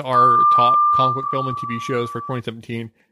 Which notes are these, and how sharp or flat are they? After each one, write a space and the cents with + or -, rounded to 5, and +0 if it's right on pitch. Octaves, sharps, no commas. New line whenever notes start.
D6 +25
D6 -25